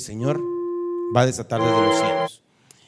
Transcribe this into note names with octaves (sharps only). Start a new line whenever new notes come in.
F4
E3 A#4 C#5 G5 C6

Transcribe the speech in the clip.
Señor va a desatar desde los cielos.